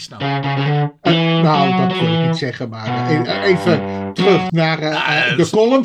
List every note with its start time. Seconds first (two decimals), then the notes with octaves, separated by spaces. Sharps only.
0.21 C#3
0.44 C#3
0.57 C#3
0.66 D3
1.06 D3
1.10 E3
1.55 F#3
1.90 F#3
1.99 E3
2.87 B2
3.31 G2
3.67 A2
3.76 G2
4.20 F#3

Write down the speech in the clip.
snapt. Nou, dat wil ik niet zeggen, maar e- even terug naar Ja, dat de column